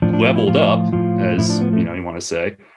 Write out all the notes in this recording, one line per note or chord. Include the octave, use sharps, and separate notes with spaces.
A2 F3 D4
D4
F4
E4
A2 F3 F4
A2 F3 F4
A2 F3 E4
D4
B3
A3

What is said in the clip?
leveled up, as you know, you want to say,